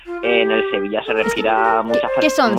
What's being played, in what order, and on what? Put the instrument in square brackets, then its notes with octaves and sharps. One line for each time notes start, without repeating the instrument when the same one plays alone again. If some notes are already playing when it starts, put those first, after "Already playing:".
[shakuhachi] F4
G4
A4
A4
A#4
A4
F4
G4
A#4
D5
C5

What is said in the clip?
en el Sevilla se respira mucha ¿Qué son?